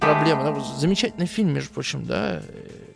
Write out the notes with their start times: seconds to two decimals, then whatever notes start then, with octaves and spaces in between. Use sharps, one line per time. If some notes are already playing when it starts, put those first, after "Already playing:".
0.01 G#3 A3 B3 G4